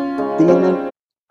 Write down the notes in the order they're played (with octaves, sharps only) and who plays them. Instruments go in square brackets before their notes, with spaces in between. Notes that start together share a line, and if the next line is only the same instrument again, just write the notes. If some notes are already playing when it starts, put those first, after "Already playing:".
Already playing: [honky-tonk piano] C#4 [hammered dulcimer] F4
[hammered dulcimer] C#3 G#3 D#4
[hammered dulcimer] G3 C#4 F4 [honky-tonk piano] C4